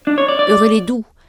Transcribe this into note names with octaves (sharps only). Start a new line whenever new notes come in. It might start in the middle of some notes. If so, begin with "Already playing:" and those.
D4
C#5
D5
D5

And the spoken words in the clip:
Heureux les doux,